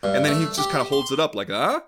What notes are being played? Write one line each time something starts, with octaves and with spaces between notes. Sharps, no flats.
G2
A3
G4
C6